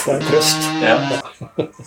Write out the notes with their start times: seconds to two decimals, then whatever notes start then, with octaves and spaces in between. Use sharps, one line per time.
0.21 D#3
0.96 C#3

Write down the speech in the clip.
Det er en trøst. Ja.